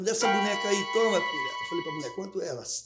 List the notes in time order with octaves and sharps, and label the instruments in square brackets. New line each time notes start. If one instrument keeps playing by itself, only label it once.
[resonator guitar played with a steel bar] A#4 F5 G5 [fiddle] B5 C#6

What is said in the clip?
me dá essa boneca aí, toma, filha. Eu falei pra mulher, quanto é? Ela,